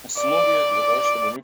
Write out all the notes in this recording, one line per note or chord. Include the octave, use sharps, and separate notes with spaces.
D5